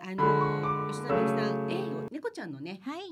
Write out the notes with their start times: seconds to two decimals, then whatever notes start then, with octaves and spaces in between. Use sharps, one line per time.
0.18 D3 G#3 B5
0.41 C#6
0.63 D6
1.09 C#3 F#3 A3 E6